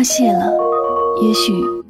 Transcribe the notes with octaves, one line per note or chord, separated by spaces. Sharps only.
D#5
F4 F5
F#5
F4
D#5
A#4 C#6
D#6
C#5
C#6
A#4 C#6
F4
F4 D#6
F4
D#6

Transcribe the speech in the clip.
花谢了，也许